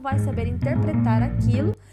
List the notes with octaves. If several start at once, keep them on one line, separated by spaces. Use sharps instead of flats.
G#2
F1
B2
G#2
A#2
A#1
A2
G#2